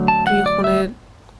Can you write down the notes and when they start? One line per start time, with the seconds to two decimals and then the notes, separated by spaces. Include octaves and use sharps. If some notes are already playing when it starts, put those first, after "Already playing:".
Already playing: D3 F#3 A3
0.08 A5
0.27 F#5
0.46 D5
0.64 E5